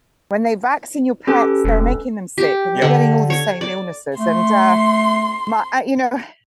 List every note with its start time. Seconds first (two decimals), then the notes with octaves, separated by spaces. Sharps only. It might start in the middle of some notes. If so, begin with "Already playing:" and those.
1.27 C#4 G4 A4 B4
1.65 E1
2.38 G4
2.82 D3
3.30 C#5
3.61 D5
4.18 A3 C6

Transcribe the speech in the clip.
When they vaccine your pets, they're making them sick and they're getting all the same illnesses. And, uh, my, uh, you know,